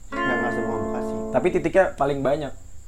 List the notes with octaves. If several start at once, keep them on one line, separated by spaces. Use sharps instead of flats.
A3 C#4 F4